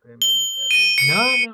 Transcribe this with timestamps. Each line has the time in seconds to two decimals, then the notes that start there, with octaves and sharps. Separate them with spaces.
0.22 G7
0.71 D#7
0.98 C#7